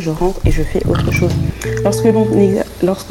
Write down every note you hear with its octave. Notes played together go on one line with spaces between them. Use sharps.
F2 A#2 C#3 E3
A#2 A4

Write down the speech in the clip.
je rentre et je fais autre chose. Lorsque l'on lorsque